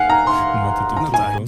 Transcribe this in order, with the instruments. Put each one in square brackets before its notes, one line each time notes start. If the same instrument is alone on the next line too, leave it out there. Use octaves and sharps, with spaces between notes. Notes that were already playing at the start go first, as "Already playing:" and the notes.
Already playing: [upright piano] F5 F#5 G#5
A#5
C6
A#5
G#5